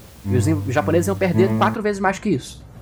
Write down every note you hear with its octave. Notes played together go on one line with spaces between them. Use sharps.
G2
G2
A2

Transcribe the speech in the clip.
E os japoneses iam perder quatro vezes mais que isso,